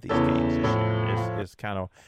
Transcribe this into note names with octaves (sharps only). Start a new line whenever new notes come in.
E2 C#3 E3 A4 C#5
A2 F3 A4 C#5
F3